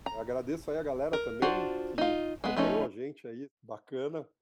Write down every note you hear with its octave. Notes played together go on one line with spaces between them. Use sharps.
A#5
A#4
D4 F4 F#4 C5
D#4 F4
G#3 B3
F3 A3 C#4 D#4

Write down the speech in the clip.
Agradeço aí a galera também que acompanhou a gente aí, bacana.